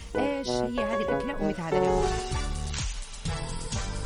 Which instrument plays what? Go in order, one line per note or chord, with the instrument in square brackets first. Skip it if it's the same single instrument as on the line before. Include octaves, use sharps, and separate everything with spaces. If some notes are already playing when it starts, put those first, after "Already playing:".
[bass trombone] G#2 [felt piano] B4
[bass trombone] B2
[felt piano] C#5
C#5
[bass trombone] C#3 [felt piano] B4
[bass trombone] D#3
[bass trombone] F#3 [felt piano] A4
[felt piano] G#4
G#4
F#4